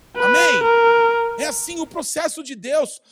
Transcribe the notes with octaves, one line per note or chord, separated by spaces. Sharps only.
B4
A#4